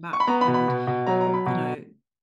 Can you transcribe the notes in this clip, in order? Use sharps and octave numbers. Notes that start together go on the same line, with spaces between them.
C#6
B5
B3 A#5
B5
B2
B5
B2
B2
F#3 A#5
A#5
F#3
B5
B2